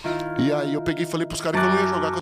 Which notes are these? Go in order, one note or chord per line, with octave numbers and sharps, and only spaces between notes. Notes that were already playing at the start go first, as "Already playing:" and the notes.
D#3 E4 F4
F#2 A5 D6 F#6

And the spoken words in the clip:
E aí eu peguei e falei pros caras que eu não ia jogar, que eu